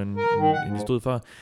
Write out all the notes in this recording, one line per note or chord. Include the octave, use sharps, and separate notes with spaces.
A#4
D#3
F#5
G#2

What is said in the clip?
end, end, end de stod før.